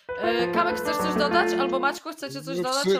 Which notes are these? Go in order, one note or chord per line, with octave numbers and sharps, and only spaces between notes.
B4
F4
F3
A3
B4
D4
F#3
A3
F4